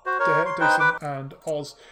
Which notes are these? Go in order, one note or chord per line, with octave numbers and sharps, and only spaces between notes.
F#4 C5
A#4 C#5
C6
D#4 B4 C5 G5
B4 D6